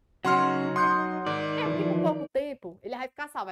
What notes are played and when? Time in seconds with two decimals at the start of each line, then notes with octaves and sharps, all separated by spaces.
0.25 C#3 F#3 C#4 D#4 F#5 C6 F6
0.76 F#5 C6 D#6 F#6 G6 C#7
1.26 G#2 D#3 D5
1.66 E3 F3